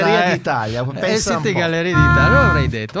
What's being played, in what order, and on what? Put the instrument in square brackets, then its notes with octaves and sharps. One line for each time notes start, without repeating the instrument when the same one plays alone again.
[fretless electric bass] D#2 A#2 D3 [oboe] F4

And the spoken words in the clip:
Galleria eh. d'Italia. È il sito di Galleria d'Italia, lo avrei detto.